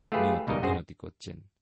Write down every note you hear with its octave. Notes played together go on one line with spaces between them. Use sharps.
A3 F4 G4 G#4 B4
C#2 B2 G3 D#4 A#4 D#5
F#2 F#4 G#4 C5